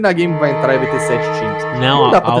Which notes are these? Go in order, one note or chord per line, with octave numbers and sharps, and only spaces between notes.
D#3 A4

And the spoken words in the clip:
na Game vai entrar e vai ter sete times? Não, Não dá pra al-